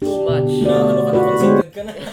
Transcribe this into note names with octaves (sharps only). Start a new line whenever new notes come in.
D4 G4
B2 D3
A3 B3 F#4 D5
F4 F#4 B4
D3 G#3 B3 G4 C5 C#5